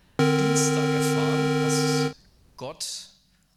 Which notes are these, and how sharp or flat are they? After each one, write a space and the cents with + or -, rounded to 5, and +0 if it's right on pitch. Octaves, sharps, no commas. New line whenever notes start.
D3 +30 C4 +0 A#4 +0